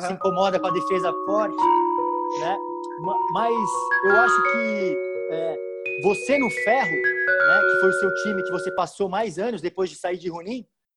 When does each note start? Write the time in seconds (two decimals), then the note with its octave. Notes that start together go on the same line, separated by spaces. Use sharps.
0.21 C#5 D#6
0.57 D#4
0.69 C#6
0.92 F#4
1.27 D#4
1.58 A#5
1.62 F4 B5
1.98 B4
2.33 B4
2.69 F4
3.03 F#4 A#5
3.21 B5
3.39 B4 C#6
3.56 B5
3.74 B4 C#6
3.91 G#6
4.10 F#4 F6
4.27 D#6
4.45 C#5 C#7
4.80 F#4
5.15 A#4
5.51 F#4
5.86 F#4 D#7
6.10 D#7
6.22 B4
6.33 C#7
6.57 B4 B6
6.81 B6
6.93 F#4
7.04 G#6
7.27 C#5 F#6
7.40 F6
7.53 F#6
7.63 F#4
7.98 A#4
8.34 F#4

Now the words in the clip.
se incomoda com a defesa forte, né? Mas eu acho que é, você no ferro, né? Que foi o seu time que você passou mais anos depois de sair de Runim,